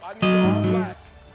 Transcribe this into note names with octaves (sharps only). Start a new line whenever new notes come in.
F#3 D#5
G#2
F#3